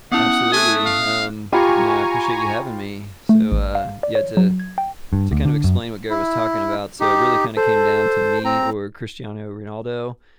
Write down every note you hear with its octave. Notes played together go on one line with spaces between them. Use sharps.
B3 C#4 E4 F#5 D#6
A3 E5 G#5 F#6
F5
F4 G4 G#5 A#5 B5 C#6
A3
A1
F5
D5
C#5
F#3
G#6
G5
G2
D2
D3
F#2
E4
D#4 G4
A4 C5
C4 A#5